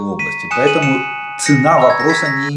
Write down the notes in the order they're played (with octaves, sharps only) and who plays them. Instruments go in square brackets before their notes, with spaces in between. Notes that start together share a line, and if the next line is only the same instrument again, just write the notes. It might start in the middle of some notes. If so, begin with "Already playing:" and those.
Already playing: [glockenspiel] A#5 C#6
B6 D#7
G#5 D#6 F#6 C#7 E7
D#7 F#7
C#7 E7
A#6 C#7
A#5 C#6 E6
G#6
A#6
G#6 B6
A#6